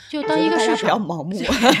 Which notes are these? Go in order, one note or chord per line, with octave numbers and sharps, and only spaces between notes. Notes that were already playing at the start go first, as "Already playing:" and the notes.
A4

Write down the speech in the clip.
就当一个市场不要盲目